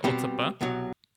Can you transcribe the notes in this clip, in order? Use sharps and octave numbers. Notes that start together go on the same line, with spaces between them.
B2 G3 C4 G4
C2 B2 F#3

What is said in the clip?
že OCP,